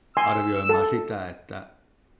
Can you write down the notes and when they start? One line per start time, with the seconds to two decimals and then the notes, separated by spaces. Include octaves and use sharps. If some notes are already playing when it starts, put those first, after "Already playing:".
0.17 G#5 C6 E6
0.69 A4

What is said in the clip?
arvioimaan sitä, että